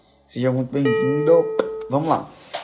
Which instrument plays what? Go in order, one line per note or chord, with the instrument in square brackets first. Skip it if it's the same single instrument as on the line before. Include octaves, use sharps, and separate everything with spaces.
[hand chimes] A4